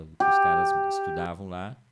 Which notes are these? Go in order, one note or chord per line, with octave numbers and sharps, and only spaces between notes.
G4